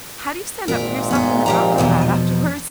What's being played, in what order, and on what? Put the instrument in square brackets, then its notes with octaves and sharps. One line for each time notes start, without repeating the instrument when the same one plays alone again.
[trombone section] G#1 A#2 [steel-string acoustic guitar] A#4 B4
[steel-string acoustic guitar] B3 G#4 C5
F3 G4 A#5
E2 B2 F3